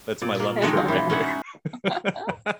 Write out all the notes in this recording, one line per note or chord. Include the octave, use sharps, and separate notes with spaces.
A#2 D5
A#3
D3 D#3 G#3 F#4
C4
B2 E3
C#4 D#4 E5 F#5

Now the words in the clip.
That's my lump shirt right there.